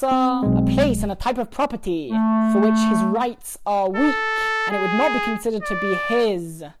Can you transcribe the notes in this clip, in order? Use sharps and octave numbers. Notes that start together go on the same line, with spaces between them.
C4
B1 G#3
A3
A4
G#4
D5